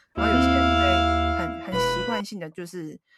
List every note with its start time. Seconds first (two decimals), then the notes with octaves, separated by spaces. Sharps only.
0.17 D#2 E4 F5
1.72 E1 B4 B5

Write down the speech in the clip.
然后有些人会很、嗯、很习惯性的就是